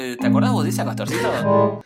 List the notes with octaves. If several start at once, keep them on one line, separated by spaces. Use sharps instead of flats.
A#2 G#3 C4
E2 B2 A#4
A2 D#3 G3 G#3